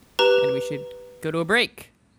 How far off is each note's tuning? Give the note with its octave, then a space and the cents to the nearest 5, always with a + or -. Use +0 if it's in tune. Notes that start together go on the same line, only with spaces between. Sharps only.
G4 +0 B4 +0 A#5 +0